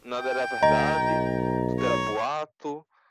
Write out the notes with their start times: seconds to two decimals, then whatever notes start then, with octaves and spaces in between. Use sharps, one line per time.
0.18 G5
0.63 D2 D#5 A#5
0.98 B1
1.79 C#5